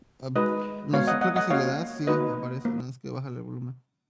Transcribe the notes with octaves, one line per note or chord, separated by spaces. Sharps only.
G#3 D#4 F#4 B4 D#5
G#3 B3 F#4 C#5 F5
D#5 F#5
D#5 F#5
D#5 F#5
A#3 C#4 F#4 C#5 F5
A#3 D#4 F#4 B4 D#5
A#3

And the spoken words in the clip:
Ah, no sé, creo que si le das, sí, aparece. No es que baja el volumen.